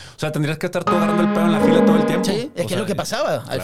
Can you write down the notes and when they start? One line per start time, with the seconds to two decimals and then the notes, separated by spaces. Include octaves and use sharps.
0.87 G#3 D#6
1.60 A#3 C#4 B4